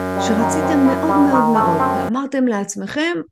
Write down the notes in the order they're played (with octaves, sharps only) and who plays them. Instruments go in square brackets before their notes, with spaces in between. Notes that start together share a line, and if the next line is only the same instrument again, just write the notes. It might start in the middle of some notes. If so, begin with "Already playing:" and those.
Already playing: [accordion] F#2
[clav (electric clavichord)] G3
D#3
C4
E4
G3
D#3
[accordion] F#2 [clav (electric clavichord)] A3
[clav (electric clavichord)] C4